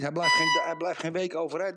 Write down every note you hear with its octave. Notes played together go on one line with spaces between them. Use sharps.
B5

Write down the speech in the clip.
Hij blijft geen, hij blijft geen week overuit.